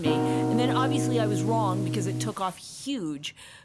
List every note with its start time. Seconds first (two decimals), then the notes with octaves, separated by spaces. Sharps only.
0.05 B2 C4 D#4 F#4 A#4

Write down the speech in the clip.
me, and then obviously I was wrong because it took off huge,